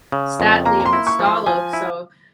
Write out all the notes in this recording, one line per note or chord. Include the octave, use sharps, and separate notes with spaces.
C#3
F2
A#3 A#5
A#5
C6
E4
C#6
F3
C6
F3 G#5
E4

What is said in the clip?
Statliam and Stalo. So,